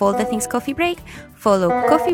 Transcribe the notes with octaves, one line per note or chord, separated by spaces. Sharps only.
B3
B3
A#3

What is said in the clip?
all the things Coffee Break, follow Coffee